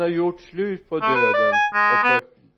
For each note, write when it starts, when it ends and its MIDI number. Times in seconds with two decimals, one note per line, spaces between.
1.02 1.13 57
1.15 1.30 71
1.34 1.51 74
1.52 1.66 80
1.74 2.02 56
2.03 2.16 59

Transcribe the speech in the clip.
har gjort slut på döden och fört